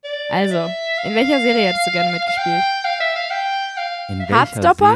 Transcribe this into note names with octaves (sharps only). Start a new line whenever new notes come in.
D5
E5
F5
F5
G5
F5
E5
F5
G5
F5
E5
F5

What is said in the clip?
Also, in welcher Serie hättest du gerne mitgespielt? In welcher Hardstopper?